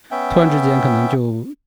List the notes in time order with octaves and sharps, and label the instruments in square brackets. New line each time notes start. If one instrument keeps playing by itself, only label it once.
[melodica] B3 C#4 E5 G5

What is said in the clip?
突然之间可能就